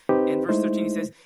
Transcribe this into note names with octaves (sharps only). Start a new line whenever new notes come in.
C4 D#4 G4 B4 C5
G#3 A3 D#4 E4 C5